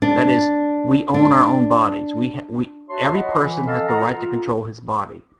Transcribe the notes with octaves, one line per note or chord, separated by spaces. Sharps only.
D4
D4
F#4 C#5 E5 A5 C6
F4 C#5 D#5 F#5 B5
E3
C4 A4 D#5 F5 A5
D#5 F#5 A#5
F4